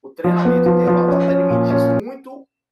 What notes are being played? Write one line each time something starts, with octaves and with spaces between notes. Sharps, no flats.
F3
B3
F3
F3
C#4
C#4
A#2
C#4